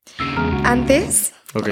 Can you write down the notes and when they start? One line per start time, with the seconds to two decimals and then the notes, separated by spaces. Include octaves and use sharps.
0.20 D#2 C#3 E6 C7
0.36 E2 G#3 G#4 A#5 F6
0.52 C#2 G#3 F#4